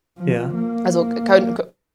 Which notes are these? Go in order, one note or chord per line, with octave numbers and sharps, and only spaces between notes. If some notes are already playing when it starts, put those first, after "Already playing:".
F3
A#3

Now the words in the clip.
ja. Also können,